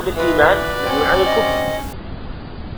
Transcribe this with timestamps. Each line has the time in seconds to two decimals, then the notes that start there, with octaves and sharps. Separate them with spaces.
0.17 E3 F4 B4 D#5
0.48 F#4 D5
0.86 C4 C#4
1.25 D#5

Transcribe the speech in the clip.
بالإيمان نهي عن الكفر.